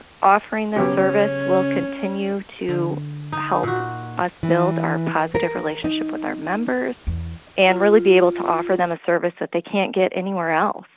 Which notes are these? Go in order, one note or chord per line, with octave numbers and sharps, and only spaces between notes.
C#3 F#3 B3 C#4 G4 C#5
D3
D#4
A#2 F#4
E3
A#4
D#4
E2
F4